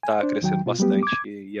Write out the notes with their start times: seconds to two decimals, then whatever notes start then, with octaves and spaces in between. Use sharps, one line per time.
0.03 G#5
0.21 D4 C5
0.41 E2 D#3 F#3 G5
0.66 B2 F4
0.79 F#3 G3 A3 B3 G4
1.03 D6 G#6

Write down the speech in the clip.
tá crescendo bastante e